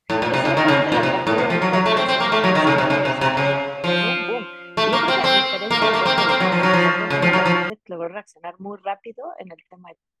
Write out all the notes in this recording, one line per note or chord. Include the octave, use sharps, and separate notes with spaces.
A2
A#2
C3
C#3
D#3
C#3
A#2
C3
A2
C3
F3
F#3
F#3
A3
C4
C4
A#3
A3
F#3
D#3
C#3
C3
C#3
C3
C3
C#3
F3
A3
A#3
C4
C4
A#3
A3
A#3
C4
A#3
C4
F#3
F3
F#3
F3
C#3
F3
F#3
F3